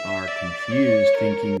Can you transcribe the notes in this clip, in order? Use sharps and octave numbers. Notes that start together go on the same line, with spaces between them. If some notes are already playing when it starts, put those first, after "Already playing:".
Already playing: E5
D5
C#5
A#4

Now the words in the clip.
are confused thinking